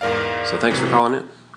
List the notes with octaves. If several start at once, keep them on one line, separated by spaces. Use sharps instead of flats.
E2 G#2 A#4 D5 F5
F2 A2 C3 E3 F#3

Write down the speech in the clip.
so thanks for calling in.